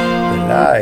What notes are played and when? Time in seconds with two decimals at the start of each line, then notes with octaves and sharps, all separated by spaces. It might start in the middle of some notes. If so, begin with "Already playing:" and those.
Already playing: F3 A#3 C5 F5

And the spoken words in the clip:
¿verdad?